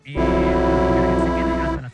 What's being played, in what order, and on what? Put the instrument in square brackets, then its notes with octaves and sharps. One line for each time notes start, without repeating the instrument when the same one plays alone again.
[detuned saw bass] B1 [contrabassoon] F2 [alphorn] F#3 [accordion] E4